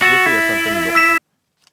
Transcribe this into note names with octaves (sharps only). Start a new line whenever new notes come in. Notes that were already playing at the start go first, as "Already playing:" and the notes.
F#4 E6 A6 E7
E4
E6 B6 E7